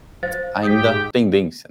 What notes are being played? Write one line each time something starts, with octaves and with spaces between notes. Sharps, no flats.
C5 F5 A6
G#2 G4 G5 D#6 G6 B6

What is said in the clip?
ainda tendência.